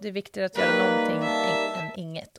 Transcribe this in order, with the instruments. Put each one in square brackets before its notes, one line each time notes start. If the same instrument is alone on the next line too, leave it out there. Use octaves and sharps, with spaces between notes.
[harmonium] D#3 G3 A#3 [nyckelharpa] A#4 B4
[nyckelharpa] E5 A5